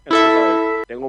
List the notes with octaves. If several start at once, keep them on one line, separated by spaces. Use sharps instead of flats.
E4 A4 E5